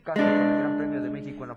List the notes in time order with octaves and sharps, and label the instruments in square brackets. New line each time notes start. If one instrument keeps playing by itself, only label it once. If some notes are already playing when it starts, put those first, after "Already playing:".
[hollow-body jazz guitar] G#3 D4